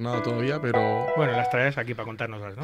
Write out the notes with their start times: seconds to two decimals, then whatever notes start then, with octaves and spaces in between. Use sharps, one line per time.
0.13 D4 E4 B4
0.74 B4 E5 F#5 G5
1.08 E5
1.34 F#5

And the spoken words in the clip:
nada todavía, pero Bueno, las traes aquí para contárnoslas, ¿no?